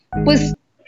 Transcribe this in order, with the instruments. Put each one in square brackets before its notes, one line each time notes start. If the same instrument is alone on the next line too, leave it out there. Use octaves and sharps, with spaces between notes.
[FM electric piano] G#1 G#2 D#3 G#3 F#5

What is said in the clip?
pues,